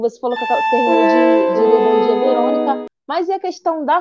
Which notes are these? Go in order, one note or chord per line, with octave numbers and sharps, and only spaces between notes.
A5
E4 C5
B3 G#4 A4
D#4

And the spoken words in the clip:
Você falou que terminou de, de ler Bom Dia Verônica, mas e a questão da